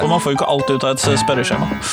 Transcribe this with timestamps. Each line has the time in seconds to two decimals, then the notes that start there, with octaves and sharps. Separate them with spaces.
0.01 A3
0.13 B5
0.35 G5
0.59 C5
1.03 A1
1.16 A5
1.34 F#3
1.52 C#2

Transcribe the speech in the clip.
For man får jo ikke alt ut av et spørreskjema.